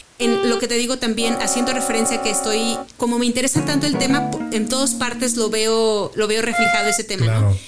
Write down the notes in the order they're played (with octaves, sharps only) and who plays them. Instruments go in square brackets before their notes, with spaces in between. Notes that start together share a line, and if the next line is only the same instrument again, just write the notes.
[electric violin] G4
[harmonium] C4 C#4 F#4 D5
[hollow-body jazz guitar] D3 F3 A3 C4 C#4
B1 F3 G#3 B3 A#4 C#5
D3 A3 B3 E4 D5 F#5
A#3 D#4
[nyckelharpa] F5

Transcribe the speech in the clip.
en lo que te digo también, haciendo referencia a que estoy, como me interesa tanto el tema, en todas partes lo veo, lo veo reflejado ese tema, ¿no?